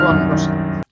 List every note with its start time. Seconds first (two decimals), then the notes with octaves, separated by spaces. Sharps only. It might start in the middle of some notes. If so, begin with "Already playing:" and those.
Already playing: C2 D#3 F6
0.10 F#2
0.31 D#3